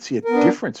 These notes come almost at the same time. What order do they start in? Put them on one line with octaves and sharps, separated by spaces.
A#4 B3 D4